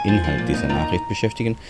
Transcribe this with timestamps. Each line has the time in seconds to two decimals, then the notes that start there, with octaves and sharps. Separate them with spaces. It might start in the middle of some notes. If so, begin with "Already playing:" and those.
Already playing: G#5
0.08 F3
0.24 F3
0.38 A#2
0.54 D#4
0.69 A#2 A#5